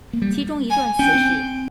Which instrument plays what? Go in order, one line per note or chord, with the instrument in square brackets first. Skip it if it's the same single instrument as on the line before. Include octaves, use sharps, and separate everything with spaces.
[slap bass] A#3
G3
[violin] G#5
[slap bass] C#4 [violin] G5
[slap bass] C4